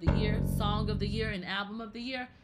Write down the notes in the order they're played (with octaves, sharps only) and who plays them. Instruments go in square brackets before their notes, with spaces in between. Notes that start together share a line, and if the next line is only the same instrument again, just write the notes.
[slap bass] F#1 D2